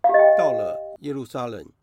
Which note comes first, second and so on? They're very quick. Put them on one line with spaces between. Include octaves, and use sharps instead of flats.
F5 G4 D#5 G5